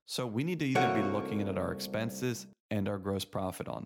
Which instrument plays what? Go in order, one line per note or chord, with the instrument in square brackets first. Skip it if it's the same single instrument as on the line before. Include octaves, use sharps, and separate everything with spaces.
[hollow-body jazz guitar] C2 A3 A#3 F#4 C#5 F#5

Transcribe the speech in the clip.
So we need to either be looking at our expenses and our gross profit on